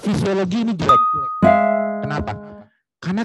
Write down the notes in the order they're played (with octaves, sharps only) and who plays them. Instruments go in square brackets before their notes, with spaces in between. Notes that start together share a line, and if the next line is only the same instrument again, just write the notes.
[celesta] D#6
[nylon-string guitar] G#3 E5 F5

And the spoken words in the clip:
fisiologi ini jelek. Kenapa? Karena